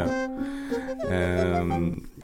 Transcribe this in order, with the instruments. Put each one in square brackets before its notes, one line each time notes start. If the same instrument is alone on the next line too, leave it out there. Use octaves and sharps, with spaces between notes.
[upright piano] C4 [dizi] C5
[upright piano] C#4
[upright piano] C4 [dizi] A#4
[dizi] C5
E5
[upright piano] G#3 [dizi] C#5
[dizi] C#5
[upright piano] G3 [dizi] E5
[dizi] F5
[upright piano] F3 [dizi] G5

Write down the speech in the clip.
Ja. Ehm,